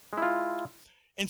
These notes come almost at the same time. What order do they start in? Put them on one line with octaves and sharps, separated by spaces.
G#3 E4 F4